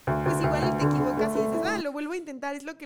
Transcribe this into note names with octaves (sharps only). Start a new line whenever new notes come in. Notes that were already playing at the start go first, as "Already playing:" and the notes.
D2
D2
D2
D2
D3
D3
A3
A3
E4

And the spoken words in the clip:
pues igual y te equivocas y dices, ah, lo vuelvo a intentar, es lo que